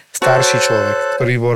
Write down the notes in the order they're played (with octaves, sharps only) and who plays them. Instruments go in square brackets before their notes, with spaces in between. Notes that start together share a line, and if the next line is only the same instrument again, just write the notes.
[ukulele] F#4 [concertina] A4 A5 F#6 [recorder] C5 [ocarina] C#5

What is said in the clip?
Starší človek, ktorý bol